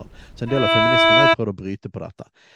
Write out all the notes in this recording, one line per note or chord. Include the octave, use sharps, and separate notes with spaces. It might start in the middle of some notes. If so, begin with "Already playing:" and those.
E4